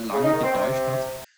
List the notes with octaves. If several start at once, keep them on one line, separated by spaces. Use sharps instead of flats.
C#3
D#4
D#3
C4
C3